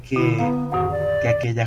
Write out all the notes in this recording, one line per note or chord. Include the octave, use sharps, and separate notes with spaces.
D3 E4
B3 F5 A#5
F2 A2 D#3 F#4
D5